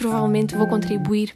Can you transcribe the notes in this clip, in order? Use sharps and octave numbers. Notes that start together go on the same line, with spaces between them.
D3 F#5
F3 G#3 G5
D3